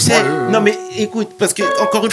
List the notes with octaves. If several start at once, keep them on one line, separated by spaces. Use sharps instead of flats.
F#4
C#5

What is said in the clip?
sais, hein. non mais écoute, parce que encore une